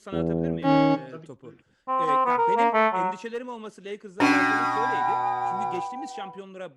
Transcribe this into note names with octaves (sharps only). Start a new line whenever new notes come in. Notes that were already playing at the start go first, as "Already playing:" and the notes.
E2
D#3 C#4
C4
C4
B3
A#4
A#3
A3
F#3
B2 C#4 D4 G5